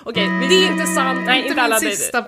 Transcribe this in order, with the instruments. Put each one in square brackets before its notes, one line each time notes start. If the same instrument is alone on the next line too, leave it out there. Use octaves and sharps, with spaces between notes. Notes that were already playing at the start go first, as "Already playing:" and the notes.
[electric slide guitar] F#3 [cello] E4 D#5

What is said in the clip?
Okej, vi, Det är inte sant, Nej, inte, inte min alla sista dejter.